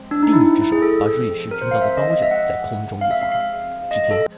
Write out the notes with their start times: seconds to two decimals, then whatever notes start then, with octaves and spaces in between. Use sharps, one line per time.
0.11 D4
0.23 D#4
0.33 E4
0.62 E4
0.72 G#4
0.82 A4
1.51 A#4
1.61 C5
1.71 F5
1.82 E5
1.97 D#5
2.11 D#5
2.22 E5
2.31 F#5
3.01 F5
3.11 E5
3.22 F5
3.32 F5
3.91 D#5
4.11 A4